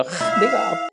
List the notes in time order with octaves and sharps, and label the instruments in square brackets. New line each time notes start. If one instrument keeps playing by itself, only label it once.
[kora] E4 [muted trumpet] E5 [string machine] F5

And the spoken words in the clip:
아, 내가